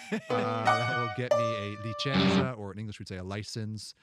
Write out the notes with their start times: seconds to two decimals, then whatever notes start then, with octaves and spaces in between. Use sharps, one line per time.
0.30 B3
0.66 D#5 F#5 D6
1.31 D5
2.15 F#2 G3